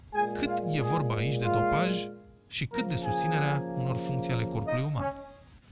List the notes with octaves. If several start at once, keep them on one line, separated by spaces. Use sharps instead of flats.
A#2 G#3 G#4 G#5
F4 F5
G#4 G#5
F4 F5
C#3 F3 A#3 A#4 A#5
G#4 G#5
D#4 D#5
C#4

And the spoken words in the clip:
Cât e vorba aici de dopaj și cât de susținerea unor funcții ale corpului uman?